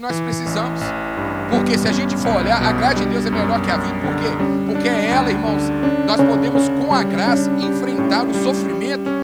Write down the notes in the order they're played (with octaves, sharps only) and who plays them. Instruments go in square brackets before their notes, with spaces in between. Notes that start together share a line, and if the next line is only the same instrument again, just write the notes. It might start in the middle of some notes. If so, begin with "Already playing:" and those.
[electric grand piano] E3
A1
A1
G2
[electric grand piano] G3 [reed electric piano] B3
[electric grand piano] C#4
B1
B2
[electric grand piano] G3 [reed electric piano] D4
[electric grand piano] F#2
F#2
D3
[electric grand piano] G3 [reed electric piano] C#4
[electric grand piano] D4
D2
D3
[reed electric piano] C#4 [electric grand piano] D4
[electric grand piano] C#3 [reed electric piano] C#4
[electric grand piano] C#3 [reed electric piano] C#4
[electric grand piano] G3
[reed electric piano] C#4 [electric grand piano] D4
[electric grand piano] G4
[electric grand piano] A2 [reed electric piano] C#4
[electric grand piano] G3
G3
C#4